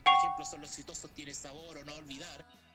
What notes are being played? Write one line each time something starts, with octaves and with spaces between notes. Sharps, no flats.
F#5 G5 C#6 C7 F7